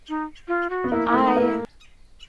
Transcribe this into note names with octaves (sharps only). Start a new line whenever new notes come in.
D#4
F4
F#4
B3
A#3 E4
E4
A3
D#4
A#3 E4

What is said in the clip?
I